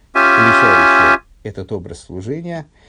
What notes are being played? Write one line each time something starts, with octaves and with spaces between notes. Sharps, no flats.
C#4 F4 G4 E5 G#5